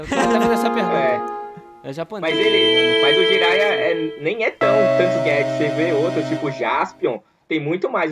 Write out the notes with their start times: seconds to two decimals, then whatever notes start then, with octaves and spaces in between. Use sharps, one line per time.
0.17 A#3 F4 G#4 C5
2.28 E4 A4 G7
4.61 C3 D#4 C#5 E5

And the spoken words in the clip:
Eu queria até fazer essa pergunta. É. É, japonês. Mas ele. né? Não mas o Jiraiya assim. é, nem é tão tantos gadgets. Você vê outros, tipo Jaspion, tem muito mais.